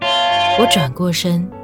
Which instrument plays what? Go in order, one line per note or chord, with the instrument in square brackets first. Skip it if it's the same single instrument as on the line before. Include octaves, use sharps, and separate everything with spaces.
[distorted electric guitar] F4 [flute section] C#5 E5 A5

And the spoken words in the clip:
我转过身，